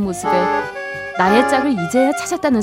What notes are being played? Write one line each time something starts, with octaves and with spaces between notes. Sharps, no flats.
G#3 D4 G#4 A4
A4
C#5
B4
C#5
F5
C#4 F4 G#4 D5
F5
F#5
F5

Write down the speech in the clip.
모습에 나의 짝을 이제야 찾았다는